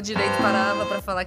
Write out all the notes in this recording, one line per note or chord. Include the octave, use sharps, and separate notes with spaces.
G2 C5
A2